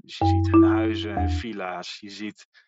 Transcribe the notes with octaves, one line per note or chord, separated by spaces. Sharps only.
F#2
E4
E2